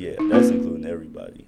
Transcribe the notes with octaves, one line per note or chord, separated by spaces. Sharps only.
D#4
A#3 C4 F4 B4